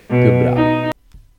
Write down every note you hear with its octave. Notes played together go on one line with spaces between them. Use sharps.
B2
D#4